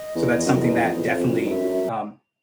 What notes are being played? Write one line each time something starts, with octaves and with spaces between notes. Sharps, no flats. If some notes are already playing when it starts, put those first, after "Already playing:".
Already playing: D#5
E2
E2
F#2
F2
E2
F2
E2
F2
F#2
G2 D#5
F#2 E5